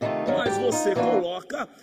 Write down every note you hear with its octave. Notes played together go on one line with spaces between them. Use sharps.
C3 D#3 A3 C#4 D#4 F4
G2 D3 D#3 F3 F#3
D2 G#2 G4 D5 G5
D#4 F4
E3 A#3 B3 D4 F4 F#4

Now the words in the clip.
mas você coloca